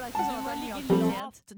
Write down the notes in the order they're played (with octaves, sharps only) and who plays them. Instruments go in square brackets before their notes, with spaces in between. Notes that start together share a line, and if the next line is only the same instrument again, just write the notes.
[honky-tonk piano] F#5 A5
[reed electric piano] F3 C4 A4 [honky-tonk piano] G3